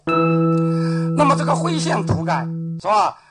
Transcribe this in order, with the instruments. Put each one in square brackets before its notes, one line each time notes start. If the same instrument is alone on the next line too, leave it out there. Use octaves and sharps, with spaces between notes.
[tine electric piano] E3 E6